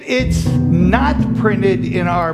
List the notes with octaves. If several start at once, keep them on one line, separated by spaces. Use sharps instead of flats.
B1 E2
F#2 C3 D#3 B3
C#2 A3 B3 C4
A1 B2 A3 B3